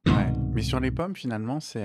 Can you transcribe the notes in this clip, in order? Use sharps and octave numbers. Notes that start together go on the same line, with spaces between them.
C2 G#2 B2 D#3